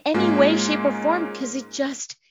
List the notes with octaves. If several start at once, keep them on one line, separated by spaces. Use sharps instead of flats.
G#2 G#3 A#3 C#4 F4